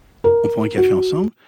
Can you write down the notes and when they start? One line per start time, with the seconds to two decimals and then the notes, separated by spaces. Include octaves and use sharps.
0.24 A#4
0.78 F#4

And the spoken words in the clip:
On prend un café ensemble,